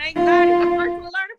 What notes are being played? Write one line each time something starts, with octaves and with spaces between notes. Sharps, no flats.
F4